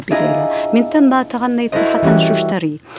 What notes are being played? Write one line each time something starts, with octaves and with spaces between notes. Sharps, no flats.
D4 E4 F4 G#4 D#5 A#5
E4 F#4 A4 A#4 C5 D#5
E3 G3 C#4 F#4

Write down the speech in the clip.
بليلى. من ثم تغنيت بالحسن الششتري